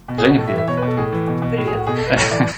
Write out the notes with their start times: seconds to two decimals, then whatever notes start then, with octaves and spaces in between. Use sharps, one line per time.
0.08 B2
0.18 G#4
0.23 B2
0.28 F#4
0.37 A2 A4
0.47 E5
0.52 E3
0.58 E5
0.68 B2 C#5
0.77 B4
0.82 B2 A4
0.97 A2 G#4
1.12 E3
1.27 B2
1.42 B2
1.57 A2
1.67 G#4
1.71 A2
1.77 F#4
1.87 B2 G#4
1.97 A4
2.02 B2 B4
2.16 A2 C#5
2.31 E3 D5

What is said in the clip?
Женя, привет. Привет.